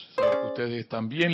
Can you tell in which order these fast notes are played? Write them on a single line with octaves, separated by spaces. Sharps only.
C5 D5 G#4 C#4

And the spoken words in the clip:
saber que ustedes están bien.